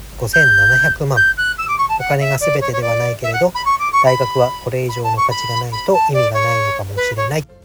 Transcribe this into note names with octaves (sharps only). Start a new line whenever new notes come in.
G6
G6
F#6
E6
D6
C#6
A5
F#5
E5
D5
C#5
C#5
D5
E5
F#5
B5
C#6
D6
C#6
B5
B5
A5
C#6
B5
B5
A5
D5
C#5
B4
C#5